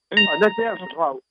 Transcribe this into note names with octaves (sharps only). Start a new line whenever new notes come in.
A#5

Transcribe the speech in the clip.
嗯，啊，那这样子的话，